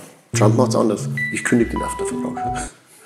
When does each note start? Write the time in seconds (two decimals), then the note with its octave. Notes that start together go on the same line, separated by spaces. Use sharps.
0.34 A#2
0.50 A3
0.99 C#3
1.17 B6
1.61 B1
1.76 B5
1.99 G4
2.11 B3
2.37 F#5
2.48 G1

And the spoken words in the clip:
Trump macht es anders. Ich kündige den NAFTA-Vertrag,